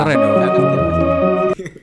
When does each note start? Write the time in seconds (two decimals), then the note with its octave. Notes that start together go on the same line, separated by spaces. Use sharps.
0.14 C#4 D#5
0.36 F#3
0.58 C#3
0.79 E2
1.01 C#4
1.22 F#3